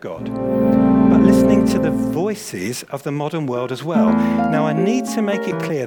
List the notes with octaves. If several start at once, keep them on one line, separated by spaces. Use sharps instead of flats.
A#1 A#2 C#3 G3 A3 C4
F4
A3
E2
F5
C#4
G4
C#4
A#4
E3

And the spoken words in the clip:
God, but listening to the voices of the modern world as well. Now, I need to make it clear